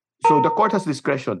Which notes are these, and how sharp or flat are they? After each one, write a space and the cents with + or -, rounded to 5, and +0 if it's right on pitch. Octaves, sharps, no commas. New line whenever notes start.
A#4 +5 A#5 -35